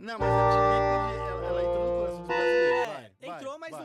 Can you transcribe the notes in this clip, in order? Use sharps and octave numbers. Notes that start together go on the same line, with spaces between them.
A#1 D4 G4 A#4 A5
F3
F4 B4 A5 A#5